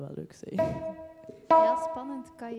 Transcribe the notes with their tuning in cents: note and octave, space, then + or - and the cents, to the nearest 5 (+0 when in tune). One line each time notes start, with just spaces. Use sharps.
E4 -45
E4 -30